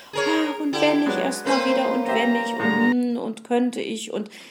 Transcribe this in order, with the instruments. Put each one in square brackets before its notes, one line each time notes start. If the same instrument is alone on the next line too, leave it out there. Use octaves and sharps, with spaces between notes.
[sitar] G#4 A#4 C#5
[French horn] D3 [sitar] E4 G4
[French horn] F#3 [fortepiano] G#3 B3 D4
[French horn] A#3 [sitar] C4 C#4 B4 [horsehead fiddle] C5
[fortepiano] G4 C5 E5 [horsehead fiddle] A#5
[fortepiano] A2 G#3 [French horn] D3 [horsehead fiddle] G3 A#5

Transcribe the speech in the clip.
ach, und wenn ich erstmal wieder und wenn ich und hm, und könnte ich und